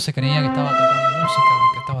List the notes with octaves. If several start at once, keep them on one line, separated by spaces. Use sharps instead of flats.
C4
E5
C6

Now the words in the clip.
se creía que estaba tocando música, que estaba